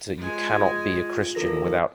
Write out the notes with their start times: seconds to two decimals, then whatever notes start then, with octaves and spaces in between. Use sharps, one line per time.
0.18 G#3 F4 G#5
1.35 D#3 F3 A#3 A4 A#4 A#6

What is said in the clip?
uh, you cannot be a Christian without